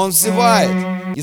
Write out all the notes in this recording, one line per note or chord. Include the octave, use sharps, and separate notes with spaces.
F#3